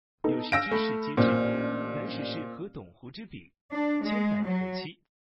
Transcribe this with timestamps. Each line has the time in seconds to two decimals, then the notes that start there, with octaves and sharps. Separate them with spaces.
0.24 B3 D#4 A4
0.52 F5 G#5 E6 F6 A#6 D7
0.71 A3 B5
1.17 A1 A#2 C4 D4 F6
3.70 D4
4.03 G#3
4.44 F#3